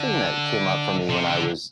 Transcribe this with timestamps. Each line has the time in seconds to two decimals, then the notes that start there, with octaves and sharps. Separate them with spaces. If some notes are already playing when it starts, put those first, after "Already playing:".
Already playing: D3
1.09 C3
1.28 D3